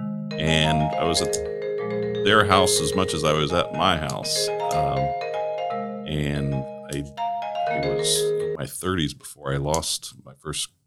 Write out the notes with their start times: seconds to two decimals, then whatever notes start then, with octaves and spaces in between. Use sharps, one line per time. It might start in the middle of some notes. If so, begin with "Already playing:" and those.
Already playing: C3 D#3 G#3
0.31 A#4 D#5
0.47 D#5 G#5
0.64 F5 A#5
0.80 D#5 G#5
0.93 C5 F5
1.05 A#4 D#5
1.17 G#4 C5
1.29 A#4
1.46 A#4
1.62 G#4 C5
1.78 A#2 F3 G#3 A#4
1.90 G#4 C5
2.03 A#4
2.15 G#4
2.27 A#4
2.51 G#4 C5
2.76 A#4
2.93 A#4
3.09 A#4
3.26 A#4
3.50 D#5 G#5
3.74 D#3 A#3 D#5 G#5
4.23 A#4 D#5
4.36 G#4 C5
4.47 D#5 G#5
4.60 F5 A#5
4.72 C5 F5
4.97 C5 F5
5.21 A#4 D#5
5.34 D#5 G#5
5.58 C5 F5
5.70 C3 G#3 A#4
6.36 A#4 D#5
6.52 D#5 G#5
7.17 F5 A#5
7.42 D#5 G#5
7.55 F5
7.67 D#3 A#3 A#4 D#5
7.83 G#4 C5
7.99 A#4
8.16 G#4
8.40 A#4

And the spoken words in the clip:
and I was at their house as much as I was at my house. Um, and I I was in my 30s before I lost my first